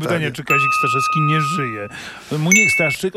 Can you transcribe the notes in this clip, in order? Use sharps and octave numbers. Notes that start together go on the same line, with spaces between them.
D#6 E7
C#7 E7